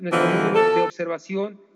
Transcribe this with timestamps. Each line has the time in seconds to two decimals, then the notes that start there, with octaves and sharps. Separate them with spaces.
0.12 B2 D3 E3 F3 A#3
0.54 A4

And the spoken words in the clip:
nuestro módulo de observación